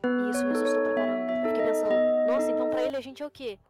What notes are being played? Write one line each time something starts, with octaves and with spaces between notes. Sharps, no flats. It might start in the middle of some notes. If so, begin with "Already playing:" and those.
B3 B4
C#5
D#4 A4
C#5
B3 E5
E5
D#4 A4
D#5
B3 D#5
D#4 A4